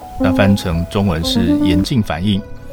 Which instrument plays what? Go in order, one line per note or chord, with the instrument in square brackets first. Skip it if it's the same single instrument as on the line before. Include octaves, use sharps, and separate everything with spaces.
[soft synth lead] C4
C4
A#3
D4
D4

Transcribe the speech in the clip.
那翻成中文是严禁反应，